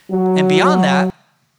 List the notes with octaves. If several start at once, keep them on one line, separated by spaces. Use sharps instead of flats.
F#3
F#3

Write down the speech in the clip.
And beyond that,